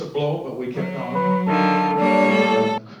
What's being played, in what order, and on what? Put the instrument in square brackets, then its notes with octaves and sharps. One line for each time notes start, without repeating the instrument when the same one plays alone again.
[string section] F#3
[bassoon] B4
[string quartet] D3 D#3 F4 [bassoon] A4
[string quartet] G3 A#3 C#5 [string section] D4
[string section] A4